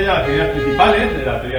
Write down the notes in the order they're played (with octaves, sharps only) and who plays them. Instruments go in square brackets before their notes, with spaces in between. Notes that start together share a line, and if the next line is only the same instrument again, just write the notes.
[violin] G#4
G#4